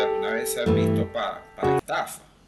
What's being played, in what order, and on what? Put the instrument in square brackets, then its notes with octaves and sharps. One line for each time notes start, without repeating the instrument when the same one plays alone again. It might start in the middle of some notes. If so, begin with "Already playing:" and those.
Already playing: [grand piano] G4 A4
[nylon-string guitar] G2 E3 A3
[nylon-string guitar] C#3 [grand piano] F#4 G#4